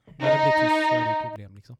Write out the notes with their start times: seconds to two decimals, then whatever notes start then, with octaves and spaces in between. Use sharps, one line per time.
0.22 D#4